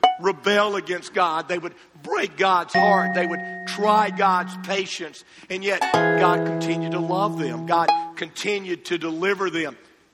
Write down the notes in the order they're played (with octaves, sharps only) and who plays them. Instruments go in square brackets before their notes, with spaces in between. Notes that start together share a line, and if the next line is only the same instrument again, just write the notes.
[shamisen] F#5
[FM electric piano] F#3 [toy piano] G4 G5 [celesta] F5 [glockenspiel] A#6
[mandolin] F#4 A5
[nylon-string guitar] E3 [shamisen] F3 [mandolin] G#4
[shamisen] G#5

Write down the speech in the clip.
rebel against God. They would break God's heart. They would try God's patience. And yet, God continued to love them. God continued to deliver them.